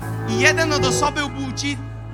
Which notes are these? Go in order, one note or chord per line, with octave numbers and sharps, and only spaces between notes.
D4 A4 G5
F#4 G5 D6
G#1 E2 A3